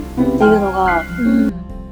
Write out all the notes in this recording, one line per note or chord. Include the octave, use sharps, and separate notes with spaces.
C#3 B3 C4 E4 G4
G5 G#5 C6 F6
F6 F#6 C7
C4 C#4